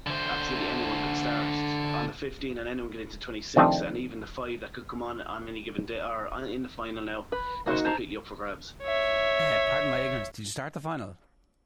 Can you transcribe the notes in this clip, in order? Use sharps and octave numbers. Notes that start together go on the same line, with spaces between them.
D3 C5
C3 D#3 F3 A3 C4 D4
B4 B5
B1 C#3 A#3 D#4 F#4 C5
C5 A5 A#5
C#5 E5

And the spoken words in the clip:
absolutely anyone could start on the 15 and anyone get into 26 and even the five that could come on on any given day or in the final now that's completely up for grabs. Uh, pardon my ignorance did you start the final?